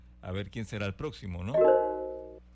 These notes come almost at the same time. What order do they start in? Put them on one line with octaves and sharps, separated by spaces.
D#5 F#4 A#4 D#4 C5